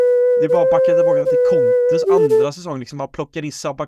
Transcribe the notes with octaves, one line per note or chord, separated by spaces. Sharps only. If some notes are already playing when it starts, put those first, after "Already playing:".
Already playing: B4
B4
C5
C5
B4
G4
A4
A4